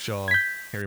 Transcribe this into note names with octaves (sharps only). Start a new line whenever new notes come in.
G6 G#6 B6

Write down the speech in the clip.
Shaw, Harry